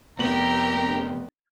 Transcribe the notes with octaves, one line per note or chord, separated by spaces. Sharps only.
F1 F2 C3 B3 G4 A#4 A#5 F#7